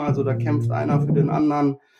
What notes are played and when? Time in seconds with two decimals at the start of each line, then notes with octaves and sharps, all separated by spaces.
0.08 A#2
0.90 D3
1.10 D#3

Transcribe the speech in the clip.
Also da kämpft einer für den anderen.